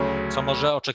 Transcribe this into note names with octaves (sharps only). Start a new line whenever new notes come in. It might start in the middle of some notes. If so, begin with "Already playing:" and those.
Already playing: D2 C#3 F#3 A3 C#4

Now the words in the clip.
co może